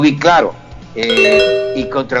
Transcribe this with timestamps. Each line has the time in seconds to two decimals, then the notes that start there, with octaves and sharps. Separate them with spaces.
1.10 B4
1.17 G4
1.25 D#5
1.32 G4
1.40 B4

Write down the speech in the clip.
vi claro. y contra